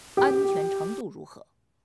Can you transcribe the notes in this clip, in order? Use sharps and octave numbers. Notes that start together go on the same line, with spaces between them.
G4